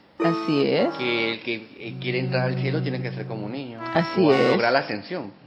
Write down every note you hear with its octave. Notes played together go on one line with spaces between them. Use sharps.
A3 E4 A4 D#6
D#3 G3 C#4
C3 F#3
E4
F#4